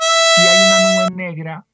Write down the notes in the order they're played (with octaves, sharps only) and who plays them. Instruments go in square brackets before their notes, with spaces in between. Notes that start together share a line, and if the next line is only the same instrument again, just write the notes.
[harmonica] E5